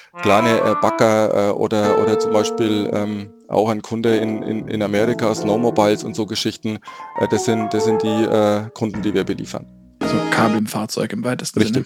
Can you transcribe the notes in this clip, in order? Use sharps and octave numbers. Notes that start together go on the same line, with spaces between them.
F3
E4
A3
D4
E4
A#3 A4
G#3 B3 C4 D4 E4 F#4
D1
C#3 E3 A3
D#3 E3 F4 F#4 A4 C5
C6
A5
A#5
F#4
F5
C#6
A4
G#5
D5
G#4
B1
E3 A3 C#4 D#4 G#4 A#4 D#5 G#5